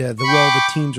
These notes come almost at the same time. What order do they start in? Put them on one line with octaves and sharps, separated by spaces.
C#6 B5 G5 D6